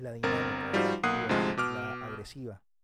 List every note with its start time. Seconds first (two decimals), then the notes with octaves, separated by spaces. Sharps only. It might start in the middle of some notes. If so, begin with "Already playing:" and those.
0.23 G1 C4 A#4 A6
0.73 F3 G3 D#4 F4 F#4 C5
1.03 B1 A#3 F#5 D#6 F#6 C7
1.29 D2 G#2 C3 F3 G#3
1.57 B2 D6 F6